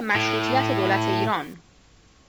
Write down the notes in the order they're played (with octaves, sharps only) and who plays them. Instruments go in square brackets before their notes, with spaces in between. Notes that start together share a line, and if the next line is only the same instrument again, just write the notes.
[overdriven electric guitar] A2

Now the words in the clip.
مشروطیت دولت ایران.